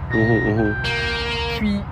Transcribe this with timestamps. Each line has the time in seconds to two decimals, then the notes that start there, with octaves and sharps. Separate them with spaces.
0.10 B2 A#5
0.58 G5
0.85 A#3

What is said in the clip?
Mhm. Puis